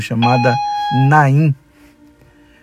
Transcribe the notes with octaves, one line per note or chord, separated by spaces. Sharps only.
G#5